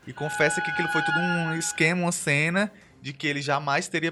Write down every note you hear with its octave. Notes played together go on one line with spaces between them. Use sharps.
G#5 F#6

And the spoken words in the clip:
E confessa que aquilo foi tudo um esquema, uma cena de que ele jamais teria